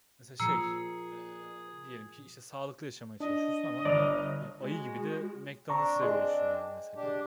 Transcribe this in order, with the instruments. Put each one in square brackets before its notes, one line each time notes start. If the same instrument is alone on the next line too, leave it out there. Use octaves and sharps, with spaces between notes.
[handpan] A#2 F3 [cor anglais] G#4 [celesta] A#5 C7 C#7 [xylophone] E6
[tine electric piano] D4 [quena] D#5
[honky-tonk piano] G1 D#6 F7 [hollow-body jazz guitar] D5
[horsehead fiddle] G#3 F#4
[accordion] C4 D4 [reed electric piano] A#5 C#6
[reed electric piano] G#4 D#5 C6
[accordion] D4 G4